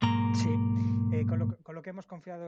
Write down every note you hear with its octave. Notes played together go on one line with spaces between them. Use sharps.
B1 G#2 A#3 A#5